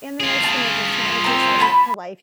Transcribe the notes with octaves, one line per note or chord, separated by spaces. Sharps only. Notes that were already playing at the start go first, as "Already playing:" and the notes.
F4 G#4
A5
C4 A#4
G#5 A5 B5